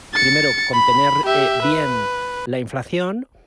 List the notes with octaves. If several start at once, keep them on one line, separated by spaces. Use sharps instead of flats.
A6 C#7
B5
G4 E5
B4